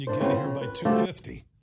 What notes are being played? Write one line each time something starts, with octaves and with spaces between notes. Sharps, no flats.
E2 D4 C5
F#2 C#3 B3 C4 E4
F3
C#3
B4
D3 G3 A3 F4 F#4 C5